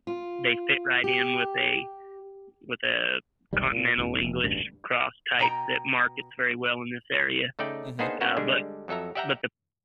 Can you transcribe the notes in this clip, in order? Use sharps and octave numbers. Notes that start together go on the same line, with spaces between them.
F4
G4
E1 B1 D#3 G3
A#2
A1 E2
F1
E1 A1 D2 G2
B2 G5 A5 A#5
C#3 A3 D#4 D5 G5
A#3 B3 D4 D#4 G#4 C5
B3 C#4 F#4 A#4 C#5
D3 G3 G#3 D4
F2 F#3 A4 E5 A#5
G4 D5 E5 F#5 G5 A#5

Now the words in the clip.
they fit right in with a with a continental English cross type that markets very well in this area. Mm-hmm. Uh, but but the